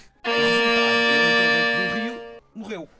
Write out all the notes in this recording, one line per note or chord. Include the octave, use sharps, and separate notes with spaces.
A#3 D5